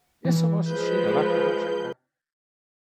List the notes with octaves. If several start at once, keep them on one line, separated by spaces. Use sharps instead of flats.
E3
F3 G#3 B4 G6